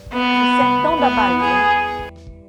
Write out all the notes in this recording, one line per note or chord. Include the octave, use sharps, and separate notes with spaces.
B3
B3
G#4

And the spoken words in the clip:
o sertão da Bahia